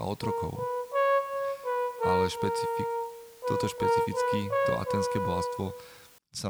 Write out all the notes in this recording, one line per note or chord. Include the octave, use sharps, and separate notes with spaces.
A#4
B4
C#5
C#5
B4
A#4
A#4
B4
A#4
B4
C#5
B4